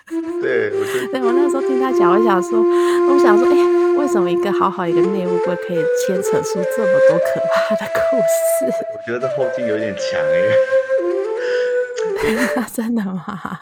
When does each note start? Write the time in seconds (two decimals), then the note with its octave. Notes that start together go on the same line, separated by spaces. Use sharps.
0.11 E4
0.23 E4
0.30 F4
0.43 A4
0.49 G4
0.70 G4
1.21 G4
1.29 F4
1.54 A4
1.58 G4
1.88 F4
2.48 F4
4.85 F4
5.04 A4
5.24 A4
5.44 C5
5.73 B4
6.03 C5
6.16 G4
6.23 A4
6.43 A4
6.56 D5
6.63 C5
7.11 D5
7.23 E5
7.82 E5
9.21 E5
9.31 D5
9.40 C5
9.54 E5
9.59 D5
9.79 D5
10.00 C5
10.99 F4
11.11 G4
11.25 A4
11.37 B4
11.97 A4
12.10 G4
12.17 A4
12.36 D5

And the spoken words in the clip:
对，我觉得。对，我那时候听他讲，我想说，我想说，哎，为什么一个好好一个内务官可以牵扯出这么多可怕的故事？我觉得这后劲有点强哎。真的吗？